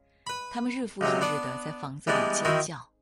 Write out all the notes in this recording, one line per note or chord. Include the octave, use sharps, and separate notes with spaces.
B4 B5
C#2 C3 F#3
B3 D4 D5
E3 G3 G#3 B3 D4
D#3 C4 E4 F#4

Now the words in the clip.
他们日复一日的在房子里尖叫